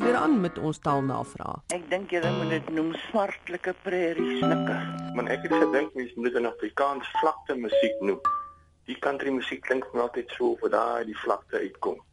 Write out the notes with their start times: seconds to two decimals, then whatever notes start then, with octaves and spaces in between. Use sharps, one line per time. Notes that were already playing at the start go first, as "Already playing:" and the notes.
0.01 F3 B3 C#4 D#4 F4
0.88 G#3 C#4
2.23 C#2
4.18 B3 G4
4.42 E3 C4 D5 F#5 E6 F#7
5.50 D#4 G#4 B4 G#5 B5 D6
7.15 A5
7.72 C#5
8.25 D6